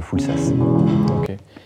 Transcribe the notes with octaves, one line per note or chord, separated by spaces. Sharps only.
C#3
E2
E1
E2
C#2
C#2
G#3